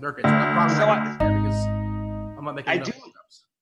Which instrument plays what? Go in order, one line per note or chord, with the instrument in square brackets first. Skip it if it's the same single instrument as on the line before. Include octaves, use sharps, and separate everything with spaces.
[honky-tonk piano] D2
[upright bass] G#1 [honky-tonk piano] D#4